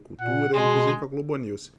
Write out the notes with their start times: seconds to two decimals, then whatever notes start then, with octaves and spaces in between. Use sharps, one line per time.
0.20 A#2 F#5
0.53 B2 G#3 G#4 C6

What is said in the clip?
Cultura, inclusive com a Globo News.